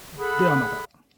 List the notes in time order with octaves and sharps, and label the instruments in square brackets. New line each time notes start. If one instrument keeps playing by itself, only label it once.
[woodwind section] G#4 A4 F#5 B5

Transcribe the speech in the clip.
ではまた